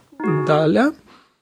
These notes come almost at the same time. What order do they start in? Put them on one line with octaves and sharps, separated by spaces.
D#4 F#4 G#4